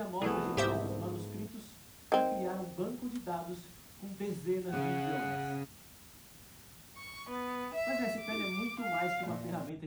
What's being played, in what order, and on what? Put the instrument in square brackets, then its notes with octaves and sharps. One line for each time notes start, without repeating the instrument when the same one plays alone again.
[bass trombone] C2 [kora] E3 A3 B3 [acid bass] G#4
[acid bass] G#2 [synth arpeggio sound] G4 C5 E5
[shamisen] D#3 C4
[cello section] C#3 [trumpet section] F#5
[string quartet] C#6
B3
E5
D6
F5
A#2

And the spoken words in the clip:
amostras de textos manuscritos para criar um banco de dados com dezenas de idiomas. Mas a S-Pen é muito mais que uma ferramenta